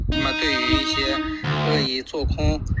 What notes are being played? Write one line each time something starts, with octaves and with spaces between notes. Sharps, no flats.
D#4
D2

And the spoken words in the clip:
那么，对于一些恶意做空、